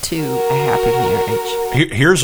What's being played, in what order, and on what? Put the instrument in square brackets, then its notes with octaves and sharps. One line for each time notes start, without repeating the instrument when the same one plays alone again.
[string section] F#4 A#4